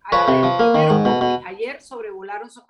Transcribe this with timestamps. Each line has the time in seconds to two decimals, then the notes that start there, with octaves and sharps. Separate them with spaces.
0.12 F3 B4 C#5
0.28 C3
0.43 F3
0.59 A#3
0.75 D#3
0.90 G#2
1.05 B2
1.21 B2